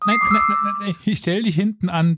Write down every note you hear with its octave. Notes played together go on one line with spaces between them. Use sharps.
D#6
C7
D6
E6
D6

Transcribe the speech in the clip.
Nein, nein, nein, nein, nein. Ich stelle dich hinten an.